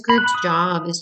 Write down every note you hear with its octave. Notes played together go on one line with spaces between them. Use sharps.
B5
F#6
B5
D#6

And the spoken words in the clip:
group's job is